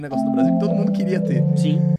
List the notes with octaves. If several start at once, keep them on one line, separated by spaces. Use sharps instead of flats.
A3 C4
F3 A3
E3 G3
D3 F3